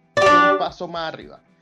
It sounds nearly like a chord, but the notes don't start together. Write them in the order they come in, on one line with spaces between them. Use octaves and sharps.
D5 G4 D4